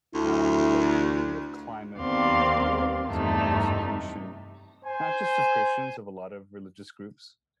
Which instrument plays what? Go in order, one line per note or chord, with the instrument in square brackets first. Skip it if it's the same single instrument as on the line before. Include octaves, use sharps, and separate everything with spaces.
[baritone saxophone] D2 [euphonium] E4
[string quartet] D#2 B3 C4 D5 F5 C6
E2 G2 C3 A3 D#4
[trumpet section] C5 G#5